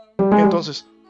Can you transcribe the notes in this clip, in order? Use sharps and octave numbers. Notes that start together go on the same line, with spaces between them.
G3
G#3
G3